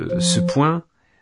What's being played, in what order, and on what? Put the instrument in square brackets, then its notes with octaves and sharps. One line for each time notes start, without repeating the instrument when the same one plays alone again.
[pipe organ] F3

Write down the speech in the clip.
ce point,